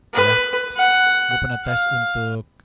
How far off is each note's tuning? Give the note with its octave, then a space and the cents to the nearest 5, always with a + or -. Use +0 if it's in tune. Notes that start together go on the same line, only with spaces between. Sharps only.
B4 +10
F#5 +5
F5 +10